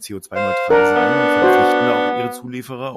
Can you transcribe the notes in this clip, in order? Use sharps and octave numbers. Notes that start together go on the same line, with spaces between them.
C5 F5
D4 A#4 F#5
B3
F#4 C5